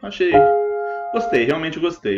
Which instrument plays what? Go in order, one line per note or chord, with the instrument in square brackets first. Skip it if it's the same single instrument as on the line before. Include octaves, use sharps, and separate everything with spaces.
[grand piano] G#4 F5